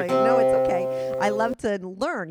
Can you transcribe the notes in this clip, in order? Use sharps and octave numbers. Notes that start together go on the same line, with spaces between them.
C3 C4